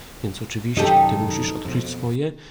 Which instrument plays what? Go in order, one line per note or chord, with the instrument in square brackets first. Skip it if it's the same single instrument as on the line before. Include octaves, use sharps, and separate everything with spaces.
[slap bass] F#2 C3 D#3 [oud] D#4 G4 A4
[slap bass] F2 B2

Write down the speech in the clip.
więc oczywiście ty musisz odkryć swoje,